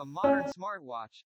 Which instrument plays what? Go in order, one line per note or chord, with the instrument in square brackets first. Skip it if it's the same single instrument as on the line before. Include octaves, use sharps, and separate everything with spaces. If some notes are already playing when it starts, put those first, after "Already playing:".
[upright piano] C#4